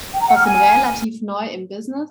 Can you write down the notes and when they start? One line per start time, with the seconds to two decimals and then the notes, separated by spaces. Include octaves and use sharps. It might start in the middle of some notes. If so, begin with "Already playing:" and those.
0.13 G5
0.20 A#5
0.28 F#5
0.36 F6
0.44 G#5